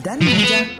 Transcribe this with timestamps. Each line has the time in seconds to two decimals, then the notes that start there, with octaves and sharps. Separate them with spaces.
0.22 F3
0.27 B3
0.33 F#3
0.38 G#3
0.44 B3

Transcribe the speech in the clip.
דני מוג'ה